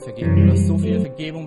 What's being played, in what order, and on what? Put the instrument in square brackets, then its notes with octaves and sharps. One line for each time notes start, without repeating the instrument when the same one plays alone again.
[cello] F#2 [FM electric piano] C3 E3
[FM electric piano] E3 G3
E3 G3
F#3 A3